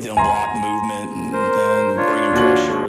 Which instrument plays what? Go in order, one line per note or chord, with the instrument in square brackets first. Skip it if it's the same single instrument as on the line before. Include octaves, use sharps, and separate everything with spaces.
[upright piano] G#5 A#5 C6
[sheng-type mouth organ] A#4 C5
D4 F4 C#5
[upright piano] D#2 F#4 F#7